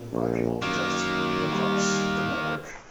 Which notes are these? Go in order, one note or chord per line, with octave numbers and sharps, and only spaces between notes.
A#1
F#2 D#3 A#3
G3